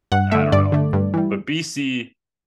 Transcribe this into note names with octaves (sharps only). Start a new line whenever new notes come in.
G2 F#5
D3 A3 E5
G2 D5
D3 A3
G2
E3 G3